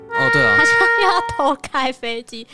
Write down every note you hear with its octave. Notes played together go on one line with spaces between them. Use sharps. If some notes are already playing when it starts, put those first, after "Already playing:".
A#4